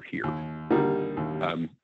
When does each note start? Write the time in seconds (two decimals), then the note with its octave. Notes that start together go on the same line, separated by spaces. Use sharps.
0.24 D#2
0.70 D3 G3 A#3 D#4
1.17 D#2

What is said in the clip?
here. Um,